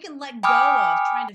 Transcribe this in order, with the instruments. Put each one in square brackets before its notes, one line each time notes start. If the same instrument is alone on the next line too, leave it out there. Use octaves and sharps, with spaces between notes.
[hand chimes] G5 G#5 B5 D6 D#6 F6